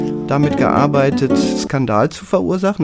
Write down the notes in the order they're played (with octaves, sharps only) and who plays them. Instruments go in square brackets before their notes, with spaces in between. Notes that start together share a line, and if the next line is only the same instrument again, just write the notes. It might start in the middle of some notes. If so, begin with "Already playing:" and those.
Already playing: [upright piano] D3 F3 A3
[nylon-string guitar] D4
C#4
[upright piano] F#3 A3 D4 [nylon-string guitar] C4
[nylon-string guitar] C4
C4
B3
[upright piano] F#3 A3 D4 [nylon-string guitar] C#4
[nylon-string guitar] C4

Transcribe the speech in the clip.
damit gearbeitet, Skandal zu verursachen.